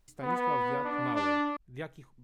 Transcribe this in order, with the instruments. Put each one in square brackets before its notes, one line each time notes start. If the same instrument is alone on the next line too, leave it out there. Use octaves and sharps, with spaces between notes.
[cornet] B3
D4
D4